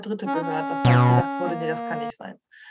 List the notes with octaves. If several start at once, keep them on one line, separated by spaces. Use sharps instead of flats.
C#4
D#4
C#4
B2
A#3